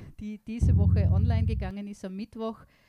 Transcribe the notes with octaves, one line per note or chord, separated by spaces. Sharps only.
C2 F2 G#2